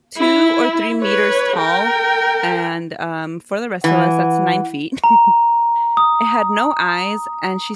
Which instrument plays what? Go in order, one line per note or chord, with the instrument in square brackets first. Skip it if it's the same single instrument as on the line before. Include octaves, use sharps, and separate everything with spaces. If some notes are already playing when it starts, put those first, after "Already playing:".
[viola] E4
B4 C#5
A#4 G5
[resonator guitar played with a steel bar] E3 [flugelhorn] F#5
[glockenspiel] A#5
D#6